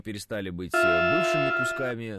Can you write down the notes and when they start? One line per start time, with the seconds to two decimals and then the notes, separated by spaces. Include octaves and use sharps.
0.74 F4 E5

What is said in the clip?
перестали быть э, бывшими кусками